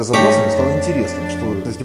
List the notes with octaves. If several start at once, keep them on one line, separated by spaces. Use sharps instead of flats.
G#2 A3 C#4 D#4 G4 C#5 D6
F2 D4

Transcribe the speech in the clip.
разобрался, мне стало интересно, что если